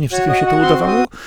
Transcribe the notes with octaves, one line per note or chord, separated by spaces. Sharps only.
F#4 C#5
F#4 D#5
F#4 F#5
C4 C6
F#4
D#6